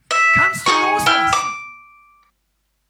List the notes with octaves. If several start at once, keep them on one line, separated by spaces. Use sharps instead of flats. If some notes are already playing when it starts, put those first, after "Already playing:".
E5
D#4 G#4 G#5 C#6
E4 G5 F6
D6